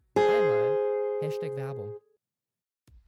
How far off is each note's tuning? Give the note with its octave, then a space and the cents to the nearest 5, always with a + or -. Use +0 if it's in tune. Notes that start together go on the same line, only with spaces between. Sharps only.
G#4 +0 C5 -5